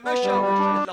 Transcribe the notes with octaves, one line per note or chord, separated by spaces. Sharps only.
B3
G3
G3
D4